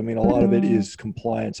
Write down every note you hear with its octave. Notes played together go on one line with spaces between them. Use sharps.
G3
D4
C#4
G3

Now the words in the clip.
mean a lot of it is compliance.